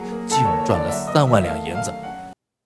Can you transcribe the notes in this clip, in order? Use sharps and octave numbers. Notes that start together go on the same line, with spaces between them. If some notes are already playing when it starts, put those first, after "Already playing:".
Already playing: F#3 A#3 G#4
A#3
D3 A4
C#5
A#3
C#5
D3 D5
F#3 E5
B3 D#5
D#3 E5
E5
A3 F5
F#3
F5
C#4
C#4 F#5